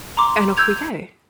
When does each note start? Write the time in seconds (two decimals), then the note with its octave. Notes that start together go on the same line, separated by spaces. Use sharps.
0.17 A#5 C6 D6
0.57 E6 G6 G#6 F7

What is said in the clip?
And off we go.